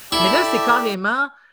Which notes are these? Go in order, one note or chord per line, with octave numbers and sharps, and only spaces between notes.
E4 G4 A4 D5